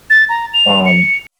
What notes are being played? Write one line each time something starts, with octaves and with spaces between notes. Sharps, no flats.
A6
A#5
F7
C#7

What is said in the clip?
Um,